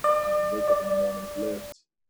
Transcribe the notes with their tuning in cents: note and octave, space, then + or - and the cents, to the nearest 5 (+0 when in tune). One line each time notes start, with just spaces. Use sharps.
D5 +35
D5 -10